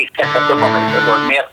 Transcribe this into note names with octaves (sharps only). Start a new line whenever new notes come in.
D3
A2
D3